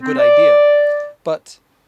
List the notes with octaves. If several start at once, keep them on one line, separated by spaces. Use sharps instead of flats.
C4
D5